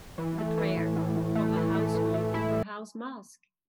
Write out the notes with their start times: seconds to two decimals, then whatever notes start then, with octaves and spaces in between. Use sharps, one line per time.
0.18 E3
0.38 A3
0.58 E3
0.77 A2
0.96 A2
1.16 A2
1.35 A3
1.56 E3
1.75 A3
1.95 E3
2.14 A3
2.34 E4